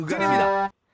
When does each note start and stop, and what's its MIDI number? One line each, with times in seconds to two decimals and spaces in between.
0.16 0.66 55